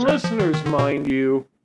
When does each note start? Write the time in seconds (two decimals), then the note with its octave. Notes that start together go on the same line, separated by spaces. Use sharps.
0.08 F3
0.24 F3
0.40 D#3
0.54 D#3
0.66 D3
0.79 B2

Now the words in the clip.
listeners, mind you.